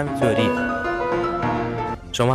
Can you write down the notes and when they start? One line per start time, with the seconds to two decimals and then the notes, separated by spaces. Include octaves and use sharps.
0.07 C#3
0.22 C#5
0.38 B3
0.57 F#6
0.69 D#6
0.84 F4
1.00 B4
1.12 F3
1.23 E6
1.42 D#2
1.57 A#2
1.78 A4